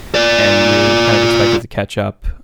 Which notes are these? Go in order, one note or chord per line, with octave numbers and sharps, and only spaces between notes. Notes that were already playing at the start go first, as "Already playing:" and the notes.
F4 D5